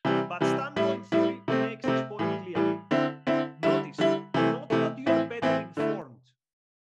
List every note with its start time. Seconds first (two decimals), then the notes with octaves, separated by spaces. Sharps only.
0.05 C3 E3 G3
0.41 C3 E3 G3
0.76 A2 G3 E4
1.12 A2 G3 E4
1.48 C3 A3 C4
1.84 C3 A3 C4
2.19 A2 E3 G3
2.55 A2 E3 G3
2.91 D3 C4 E4
3.27 D3 C4 E4
3.63 D3 G3 E4
3.98 D3 G3 E4
4.34 C3 E3 A3
4.70 C3 E3 A3
5.06 A2 E3 C4 E4
5.42 A2 E3 C4 E4
5.77 D3 A3 E4